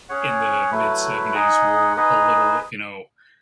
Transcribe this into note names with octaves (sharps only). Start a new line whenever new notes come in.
C#4 G#4 C#5 F#5
F#3 A3 E4 B4
D#4 G#4 D#5 F#5
D#4 G#4 B4 D#5